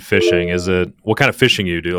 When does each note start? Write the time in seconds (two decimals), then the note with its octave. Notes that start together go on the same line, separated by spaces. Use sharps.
0.14 A4
0.21 F4
0.27 D#5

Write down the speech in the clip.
fishing. Is it what kind of fishing you do?